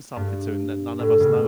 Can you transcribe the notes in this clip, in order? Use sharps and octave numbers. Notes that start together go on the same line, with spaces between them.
G2
A2
A2 C#3